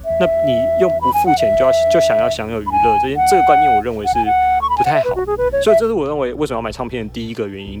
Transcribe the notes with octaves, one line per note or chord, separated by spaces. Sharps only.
E5
B5
G#5
F#5
E5
B5
G#5
F#5
F#5
G#5
F#5
C#6
B5
G#5
F#5
E5
B4
F#4
G#4
B4
C#5
E5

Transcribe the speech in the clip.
那你用不付钱就要就想要享有娱乐，这些这个观念，我认为是不太好的。所以这是我认为为什么要买唱片的第一个原因。